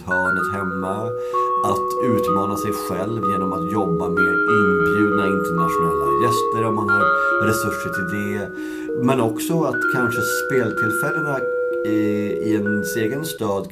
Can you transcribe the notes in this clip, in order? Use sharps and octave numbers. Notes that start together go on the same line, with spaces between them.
F#6
F6
F#4 D#6
B4
B4
F#4 C#6
F#4
B4
D#4 D#6
G#4
D#4
B4 D#6
D#4
G#4
D#4 F6
G#4 D#6
D#4 F6
B4 D#6
D#4
C#6
G#4
F4 C#6
A#4
F4
F6
C#5 D#6
F4
A#4
D#4 F#6
F#4
D#4
A#4
D#4
F#4
F#6
F4 F6
B4
F#6
B4
F4 F6
F4
B4
F4
G#4
F4
B4 F#6
F4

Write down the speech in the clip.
hörnet hemma att utmana sig själv genom att jobba med inbjudna internationella gäster om man har resurser till det. Men också att kanske speltillfällena i, i ens egen stad